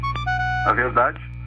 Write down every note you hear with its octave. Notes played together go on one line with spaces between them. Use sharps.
C#6
D6
F#5
F#5